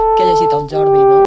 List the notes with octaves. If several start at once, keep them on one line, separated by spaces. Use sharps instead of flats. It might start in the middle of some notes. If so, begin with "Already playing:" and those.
Already playing: A4
G4